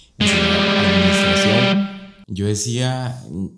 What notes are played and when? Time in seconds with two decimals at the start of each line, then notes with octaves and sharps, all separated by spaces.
0.21 G3 G#3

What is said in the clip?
enseñar administración, yo decía,